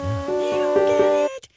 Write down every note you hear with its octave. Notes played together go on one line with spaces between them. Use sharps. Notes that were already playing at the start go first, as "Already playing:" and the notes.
Already playing: C#4
D4 F#4
F#4
G4
G4